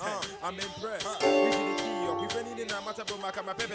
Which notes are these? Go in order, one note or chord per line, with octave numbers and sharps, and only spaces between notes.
D4 F4 G4 A4 C#5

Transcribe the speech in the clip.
Uh, I'm impressed. This is the key. Okay, if anything, I'm not about my pepper.